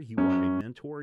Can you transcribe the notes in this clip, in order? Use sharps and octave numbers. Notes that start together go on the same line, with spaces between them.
F#2 C#4